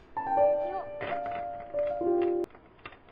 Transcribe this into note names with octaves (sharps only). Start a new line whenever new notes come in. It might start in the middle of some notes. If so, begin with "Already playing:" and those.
A5
G5
D5
F5
D5
F5
F4
G4